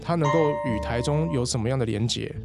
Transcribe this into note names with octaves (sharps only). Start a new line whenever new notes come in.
D5 A#5 C6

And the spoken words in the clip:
他能够与台中有什么样的连接？